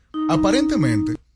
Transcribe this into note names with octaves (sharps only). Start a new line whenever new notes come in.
D#4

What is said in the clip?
Aparentemente,